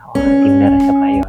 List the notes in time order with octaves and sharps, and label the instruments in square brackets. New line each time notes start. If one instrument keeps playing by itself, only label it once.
[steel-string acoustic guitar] C#4